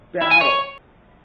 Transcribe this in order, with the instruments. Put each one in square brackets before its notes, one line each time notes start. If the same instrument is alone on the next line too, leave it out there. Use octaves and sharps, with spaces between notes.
[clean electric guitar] E4
G#5
C#5